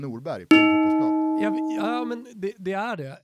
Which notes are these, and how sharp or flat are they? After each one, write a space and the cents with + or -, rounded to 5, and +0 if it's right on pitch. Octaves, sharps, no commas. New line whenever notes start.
D#4 +15